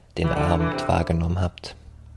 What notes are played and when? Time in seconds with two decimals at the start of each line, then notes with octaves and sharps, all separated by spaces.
0.24 E3
0.35 D3
0.60 E3
0.73 C3